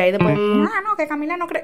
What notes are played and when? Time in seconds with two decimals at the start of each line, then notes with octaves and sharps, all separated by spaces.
0.21 F3
0.28 D3
0.36 G#3